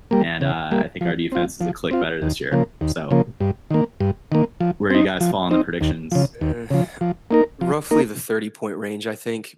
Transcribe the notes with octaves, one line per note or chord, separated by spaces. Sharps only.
G3 A#3
C#3
G3 A#3
F3
C4 F4
F3
C4 F4
D#2
C#3 F3 A#3
D#2
C#3 F3 A#3
G2
D#3 A#3
G2
D#3 A#3
F3
C4 D#4
F3
C4 D#4
D#2
C#3 F3
D#2
C#3 F3
F3
A#3 D#4 A#4
F3
A#3 D#4 A#4